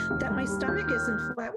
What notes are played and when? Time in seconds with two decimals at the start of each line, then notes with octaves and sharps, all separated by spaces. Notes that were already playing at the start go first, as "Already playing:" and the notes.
Already playing: F1 F6
0.10 D#2
0.30 G2
0.49 G3
0.68 D#2 G6
0.87 D#3 F6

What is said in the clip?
that my stomach isn't flat?